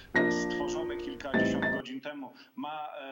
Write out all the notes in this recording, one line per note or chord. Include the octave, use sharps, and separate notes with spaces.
F3 A#3 D4 A#6
A2 E3 G3 C4 D#4 A6
A6